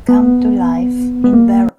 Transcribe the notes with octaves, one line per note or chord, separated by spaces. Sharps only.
B3
B3
A#3